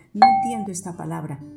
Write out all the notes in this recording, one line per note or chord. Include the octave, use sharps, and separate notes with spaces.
G5